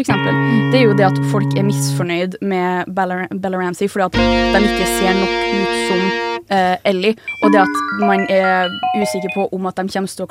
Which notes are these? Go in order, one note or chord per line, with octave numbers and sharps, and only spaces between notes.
C#3 A#4
G1 A#3 F4 A#4 C5 F5
D7
D4
F#6
D6
F6
F5
B6
F6
F#7
F#5
D#5
D#7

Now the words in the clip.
eksempel, Mm. det er jo det at folk er misfornøyd med Bella, Bella Ramsey fordi at de ikke ser nok ut som uh, Ellie, og det at man er usikker på om at de kommer til å